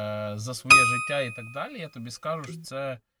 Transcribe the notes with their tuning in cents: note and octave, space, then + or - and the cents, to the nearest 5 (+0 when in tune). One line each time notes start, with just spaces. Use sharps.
D#6 +5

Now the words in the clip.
за своє життя і так далі, я тобі скажу, що це